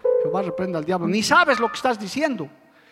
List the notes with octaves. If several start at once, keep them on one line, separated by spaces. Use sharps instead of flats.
A4 B4 C5
C5
G#3
D6 D#6 A6 D7